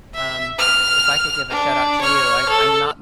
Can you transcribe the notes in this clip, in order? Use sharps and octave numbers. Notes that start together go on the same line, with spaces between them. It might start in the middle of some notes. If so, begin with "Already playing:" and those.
E5
F6
D4
C#5 F6
A4